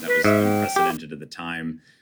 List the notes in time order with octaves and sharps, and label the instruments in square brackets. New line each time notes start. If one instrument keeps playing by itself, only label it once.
[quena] B4
[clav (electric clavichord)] G#2 [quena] E5
[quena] G5
[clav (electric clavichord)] G4